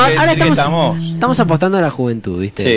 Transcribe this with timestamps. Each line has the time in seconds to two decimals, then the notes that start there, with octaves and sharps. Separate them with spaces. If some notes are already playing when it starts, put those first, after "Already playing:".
Already playing: C#3
0.36 D3
0.46 E3
0.56 D3
0.66 E3
1.27 E3
1.37 E3
1.47 D3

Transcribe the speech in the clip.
Ahora estamos, estamos. apostando a la juventud, ¿viste?